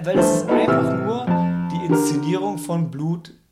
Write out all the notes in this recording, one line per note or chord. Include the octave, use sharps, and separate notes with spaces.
G2 E3 F3 A3 C5 A5
A#3 B3 D#4 E4 F#4 A4
A2 C3 E3 E6 F6
F2 A5
D3 G4 A#4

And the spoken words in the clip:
weil es ist einfach nur die Inszenierung von Blut